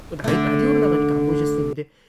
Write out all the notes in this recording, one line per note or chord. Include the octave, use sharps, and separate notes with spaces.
D3 A3